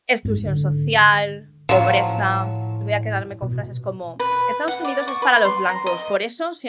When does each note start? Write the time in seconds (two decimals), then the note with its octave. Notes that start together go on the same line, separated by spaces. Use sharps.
0.25 G#2
0.44 D3
1.69 A2 F3 F#3
3.42 B2
4.19 B4
4.68 F#5
4.85 D5
5.08 C#6
5.22 B4
5.45 C6
5.69 A#5
5.86 D#5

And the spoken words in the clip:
exclusión social, pobreza. Voy a quedarme con frases como Estados Unidos es para los blancos, por eso si